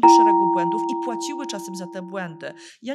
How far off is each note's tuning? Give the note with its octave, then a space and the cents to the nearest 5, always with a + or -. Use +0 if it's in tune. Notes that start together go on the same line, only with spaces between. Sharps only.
E4 +40 G5 +0 A#5 +0